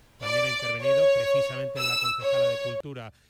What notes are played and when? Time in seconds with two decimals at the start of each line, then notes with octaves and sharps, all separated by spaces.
0.24 D5
0.81 C#5
1.79 E6
2.22 C#5